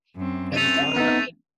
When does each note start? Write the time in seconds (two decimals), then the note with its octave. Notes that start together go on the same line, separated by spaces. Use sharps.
0.16 F#2 C4
0.56 A3 C4 C#4 D#7 F7
0.96 A3 B3 D#4